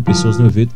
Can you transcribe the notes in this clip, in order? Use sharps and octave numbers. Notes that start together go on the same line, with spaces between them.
F3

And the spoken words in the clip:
pessoas no evento